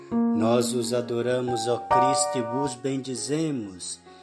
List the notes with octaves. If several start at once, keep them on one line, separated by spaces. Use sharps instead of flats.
A#3
G5
D5 F#5 A#5 D6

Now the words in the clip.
Nós os adoramos, ó Cristo, e vos bendizemos,